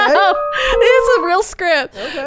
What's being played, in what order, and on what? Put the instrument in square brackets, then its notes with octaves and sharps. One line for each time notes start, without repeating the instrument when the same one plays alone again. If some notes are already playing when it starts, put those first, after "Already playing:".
[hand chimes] D5
D#6
C5
A#4
C6
C#6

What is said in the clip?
No, it's a real script Okay.